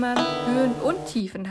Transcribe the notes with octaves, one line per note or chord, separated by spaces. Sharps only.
D3 D#3 B3 E4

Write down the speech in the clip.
man Höhen und Tiefen